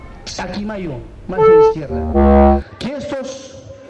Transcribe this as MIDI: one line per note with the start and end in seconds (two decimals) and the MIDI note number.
1.38 1.67 69
1.84 2.08 39
2.12 2.54 37